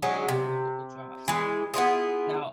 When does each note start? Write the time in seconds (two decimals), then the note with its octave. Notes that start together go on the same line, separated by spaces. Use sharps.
0.02 F#3 G#3 C#4 D#4
0.29 C3
1.28 E3 G#3
1.74 B3 E4 F4 G#4